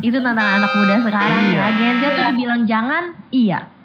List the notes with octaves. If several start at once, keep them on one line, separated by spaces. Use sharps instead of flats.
C5 G5 D#6 F6 G6
D4 D#4 F4 A#4 B4 F5
F#3 A#3 C4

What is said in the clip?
itu tentang anak muda sekarang iya. ya. Gen Z iya. tuh dibilang jangan iya.